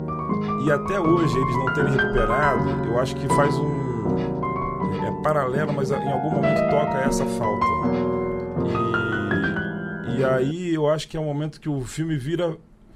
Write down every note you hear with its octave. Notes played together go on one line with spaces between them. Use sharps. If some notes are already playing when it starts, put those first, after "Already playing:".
Already playing: D#2 D#3 F#3
D6
C#6
G#2 D#3 G#3 C6
D6
D#6
C#6
E2 C#3 E3 A3 C#6
C6
C#6
C6
B5
F6
C2 B2 G#3 F#6
G6
D#6
C6
B5
D#2 C#3 F#3
D2 C3 E3 A3 B5
C2 C3 D#3 F#3 A#3
C6
C#6
C6
F#2 D3 G3 A#3 B5
A5
G#2 D#3 G3 A#3
G#5
F5
F#5
A2 E3 G3 A#3 F5
E5
D#5
F5
A#5
A#2 F#3 A#3
B5
C6
E2 B2 F#3 A#3
F2 C3 F3 A#3
D#6
F6
F#6
G#2 E3 G3 G#6
G6
F#6
D2 C#3 F#3 A#3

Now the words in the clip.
E até hoje eles não terem recuperado, eu acho que faz um. É, é paralelo, mas em algum momento toca essa falta. E, e aí eu acho que é um momento que o filme vira.